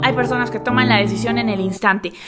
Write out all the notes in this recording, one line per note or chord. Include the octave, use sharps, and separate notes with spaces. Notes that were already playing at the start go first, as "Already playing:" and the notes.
Already playing: C2 C3 D#3
A4
G4
A4
A#1 A2
G4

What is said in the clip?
hay personas que toman la decisión en el instante.